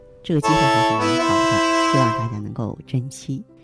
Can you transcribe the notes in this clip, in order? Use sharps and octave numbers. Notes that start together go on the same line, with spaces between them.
E4 A4 C#5
B3 E4
E4 C5